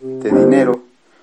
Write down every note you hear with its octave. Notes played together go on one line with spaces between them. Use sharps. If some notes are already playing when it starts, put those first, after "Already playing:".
Already playing: C3
D3 G3 C4 D#4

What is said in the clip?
de dinero